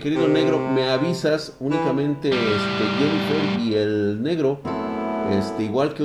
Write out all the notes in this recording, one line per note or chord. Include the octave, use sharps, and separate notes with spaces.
C3
E3
A2 G3
F#2 A3 B3 C4 E4 A4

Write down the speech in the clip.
querido negro, me avisas únicamente, este, Jennifer y el negro, este, igual que